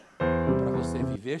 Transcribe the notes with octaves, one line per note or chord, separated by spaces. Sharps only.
E2 C5
C3 G3
E2
C3